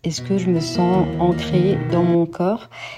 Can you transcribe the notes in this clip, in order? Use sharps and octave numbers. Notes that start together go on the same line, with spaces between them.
B2
B2
E4
A#3
D#2
D#2
A#3
D#3
B2
E4